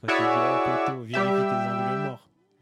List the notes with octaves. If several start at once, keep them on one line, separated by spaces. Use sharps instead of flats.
E4 F#4 G#4 C#5 D5 E5
G3 G4 E5